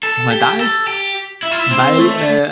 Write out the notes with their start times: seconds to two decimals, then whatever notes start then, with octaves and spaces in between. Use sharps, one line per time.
0.03 A4
0.31 G4
0.59 A4
0.87 G4
1.43 E4
1.51 F4
1.60 E4
1.71 C4
1.99 A3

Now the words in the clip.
nochmal da ist weil äh,